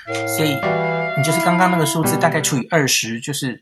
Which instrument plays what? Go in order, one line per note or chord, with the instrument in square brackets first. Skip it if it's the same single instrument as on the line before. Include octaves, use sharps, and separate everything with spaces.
[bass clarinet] A2 [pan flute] A#4 [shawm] F5
[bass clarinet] E3 [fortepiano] G3 F#4 D5 [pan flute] E5
[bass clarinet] E4
[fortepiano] B2 G3